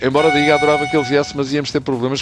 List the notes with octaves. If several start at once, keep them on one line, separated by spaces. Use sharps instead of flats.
F#5